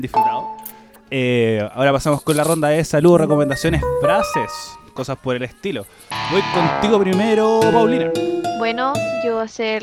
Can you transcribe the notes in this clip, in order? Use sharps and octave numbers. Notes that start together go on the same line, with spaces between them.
A3 A5
G3
D5
A#6
C#2
B4
D5
D#6
A#5
D2 A2
C#2
G#4
E3
F4
F5
E5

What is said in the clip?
disfrutado. Eh, ahora pasamos con la ronda de saludos, recomendaciones, frases, cosas por el estilo. Voy contigo primero, Paulina. Bueno, yo hacer